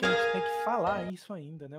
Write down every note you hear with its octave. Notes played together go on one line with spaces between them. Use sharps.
G#4 A#4 F5 G#5
D#5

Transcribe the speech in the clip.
que a gente tem que falar isso ainda, né?